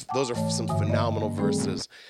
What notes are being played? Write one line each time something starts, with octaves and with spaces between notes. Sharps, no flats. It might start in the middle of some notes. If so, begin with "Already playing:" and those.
F#5 G5 A5 D6
G#2 E3 A3 C#5 A5
G2 D3 E5
A#3 D5 D#5
A#3
D#3 G3 A3 C4 G#4 A4